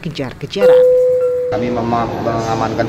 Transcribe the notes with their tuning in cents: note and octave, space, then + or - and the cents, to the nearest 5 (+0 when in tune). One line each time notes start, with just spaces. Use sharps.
B4 +35
B4 +10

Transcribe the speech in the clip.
kejar-kejaran. Kami mengamankan